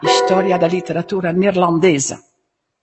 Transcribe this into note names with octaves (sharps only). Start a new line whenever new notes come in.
F4 G4 B4 C5 D#5 F#5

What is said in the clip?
história da literatura neerlandesa.